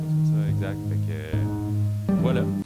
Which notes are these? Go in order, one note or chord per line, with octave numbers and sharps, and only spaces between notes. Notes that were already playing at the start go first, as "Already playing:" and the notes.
Already playing: D#3
G#2
G#2
G3
G2 E3